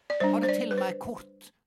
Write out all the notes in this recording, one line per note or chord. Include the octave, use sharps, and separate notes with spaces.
D5
G3 D4 C5
C5
D5
B4
C5